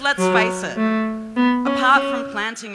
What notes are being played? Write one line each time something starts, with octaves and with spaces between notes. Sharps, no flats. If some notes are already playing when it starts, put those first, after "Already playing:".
F#3
A3
B3
C#4
C#4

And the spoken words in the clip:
let's face it, apart from planting